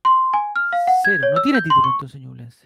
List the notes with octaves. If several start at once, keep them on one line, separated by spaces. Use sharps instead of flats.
C6
G#5
F6
F5
F#5
G#6
C#5
E6
G6
C6
C#6